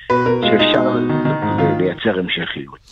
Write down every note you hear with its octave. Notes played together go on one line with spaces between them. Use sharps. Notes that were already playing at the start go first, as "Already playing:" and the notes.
B2 B4
B2 A#4
G#3 F4
G#3 D#4
B2
B2
D#3
D#3
G#2
D#3 F4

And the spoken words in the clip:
שאפשר לייצר המשכיות.